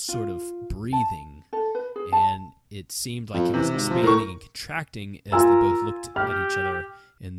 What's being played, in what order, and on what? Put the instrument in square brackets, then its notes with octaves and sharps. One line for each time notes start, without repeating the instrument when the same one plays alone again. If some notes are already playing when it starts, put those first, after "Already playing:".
[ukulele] F4
A5
A4
B4
G#4
A5
[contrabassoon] F2
[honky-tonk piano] C3 [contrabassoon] E3
[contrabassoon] G#1
F3
[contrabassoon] A2 [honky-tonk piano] A#4 C#6
[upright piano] F4 G#5 E6 [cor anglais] A#4
[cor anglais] G4 [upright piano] F6